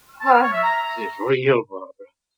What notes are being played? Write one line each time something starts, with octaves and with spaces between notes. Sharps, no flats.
A5
F6
C#5
E5
A#5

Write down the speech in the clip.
Harlan. This is real, Barbara.